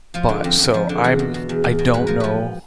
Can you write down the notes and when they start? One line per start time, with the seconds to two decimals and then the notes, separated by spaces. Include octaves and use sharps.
0.14 F3 F4
0.29 D3
0.44 F2
0.59 F2
0.74 F3
0.89 D3
1.04 E2 F#4
1.19 B2
1.34 B2
1.49 E2
1.64 E2
1.79 B2
1.94 G#2 B4
2.07 F3 A#4
2.20 F3 B4